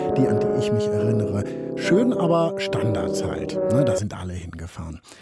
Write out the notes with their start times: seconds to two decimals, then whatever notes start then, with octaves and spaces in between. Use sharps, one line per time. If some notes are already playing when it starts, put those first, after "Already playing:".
Already playing: F2 D3 F#3
0.10 G#3
0.96 D2 C3 E3
1.82 G3
2.11 G3
2.39 G3
2.68 A1 G2 D#3 F#3
3.54 F#3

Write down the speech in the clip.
die an die ich mich erinnere. Schön, aber Standards halt. Ne, da sind alle hingefahren.